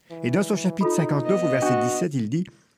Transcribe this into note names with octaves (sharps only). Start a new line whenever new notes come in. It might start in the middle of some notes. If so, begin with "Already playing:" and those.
E3
D#4 F4 A4 B5
B3 D#5
D4 F#4